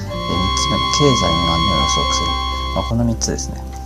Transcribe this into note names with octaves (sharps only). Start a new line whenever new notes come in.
C6 C#6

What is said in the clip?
で3つ目が経済の波を予測する。まあ、この3つですね。